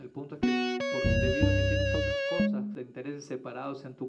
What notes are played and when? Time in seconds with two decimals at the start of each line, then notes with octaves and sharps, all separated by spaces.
0.43 B3 F#4
0.81 C#5
1.04 G1 E2 A#2
1.41 C2 G2 D4
2.39 G#3